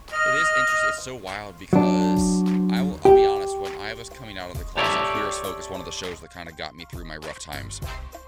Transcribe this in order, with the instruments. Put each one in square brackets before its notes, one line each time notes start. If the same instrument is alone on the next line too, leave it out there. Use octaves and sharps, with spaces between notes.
[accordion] D#5 F6
[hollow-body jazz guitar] F#3 D4
G4
[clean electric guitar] G4 A4 C#5 D5 E5